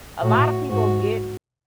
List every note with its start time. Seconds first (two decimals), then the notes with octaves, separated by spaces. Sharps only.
0.22 A2 F#4
0.69 G#2 F#4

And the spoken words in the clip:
A lot of people get